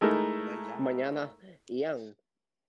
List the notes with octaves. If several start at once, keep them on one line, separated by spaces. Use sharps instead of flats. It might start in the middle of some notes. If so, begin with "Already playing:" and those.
G#3 A3 D#4 E4 A#4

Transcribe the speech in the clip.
¿Verdad? Mañana, Ian.